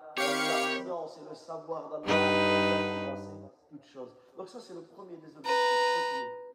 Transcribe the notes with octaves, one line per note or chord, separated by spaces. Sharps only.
D#3 C4 G4 C#5 F5 B5 C#7
G2 D#4 B4
B4 A#5